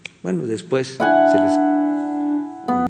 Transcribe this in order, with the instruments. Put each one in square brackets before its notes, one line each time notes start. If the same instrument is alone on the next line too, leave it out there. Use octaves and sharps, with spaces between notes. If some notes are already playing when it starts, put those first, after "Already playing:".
[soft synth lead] D4 [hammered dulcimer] E4 F#5 G#5
[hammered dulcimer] B3